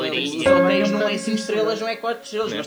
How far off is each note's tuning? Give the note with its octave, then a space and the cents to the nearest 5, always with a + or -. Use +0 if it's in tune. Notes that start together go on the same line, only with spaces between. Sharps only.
C#4 +0 C#5 -40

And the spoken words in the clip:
claro, Os hotéis é não é bocado 5 difícil, estrelas, não é 4 estrelas, mas